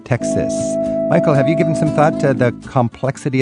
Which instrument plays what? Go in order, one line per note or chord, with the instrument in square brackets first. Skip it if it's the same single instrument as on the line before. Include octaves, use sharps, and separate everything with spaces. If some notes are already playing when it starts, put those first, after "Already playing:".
[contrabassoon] G#1 [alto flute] E5